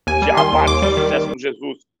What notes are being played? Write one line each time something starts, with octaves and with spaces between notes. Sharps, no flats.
D#2 G#5
G3
D#3 C6
D#2
D#2 D6
G3
D#3